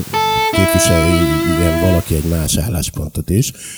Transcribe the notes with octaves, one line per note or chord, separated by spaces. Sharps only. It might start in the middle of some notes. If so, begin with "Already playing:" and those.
A4
E4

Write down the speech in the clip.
képviseljen valaki egy más álláspontot is,